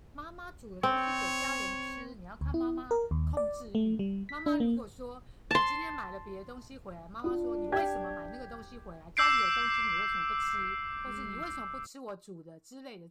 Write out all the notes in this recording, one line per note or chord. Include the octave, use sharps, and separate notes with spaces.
C4 C#5
D2
E4
A#4
D#2
D5
A3
G3
B6
D4
A#3
A5 C6
D4 F4
G4 G#6
D6 E6 G6 C7 D7